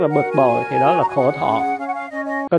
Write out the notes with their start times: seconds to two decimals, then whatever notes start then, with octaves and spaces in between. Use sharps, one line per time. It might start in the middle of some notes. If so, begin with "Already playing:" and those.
Already playing: A#4
0.10 F#5
0.21 F#4
0.31 G#5
0.52 A#4
0.83 F#4
1.00 A#5
1.08 G#5
1.15 G#4 F#5
1.46 C#4
1.78 C#4 F5
1.86 F#5
1.94 F5
2.10 C#4 D#5
2.25 D#5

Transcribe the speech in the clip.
là bực bội, thì đó là khổ thọ. Có